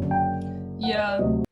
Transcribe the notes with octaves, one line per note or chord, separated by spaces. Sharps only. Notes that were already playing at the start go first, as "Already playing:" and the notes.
Already playing: F#1 F#2 D3 F#3
G5
F#5
D#5
D5
D2 C3 F#3 D#5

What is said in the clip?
Yeah.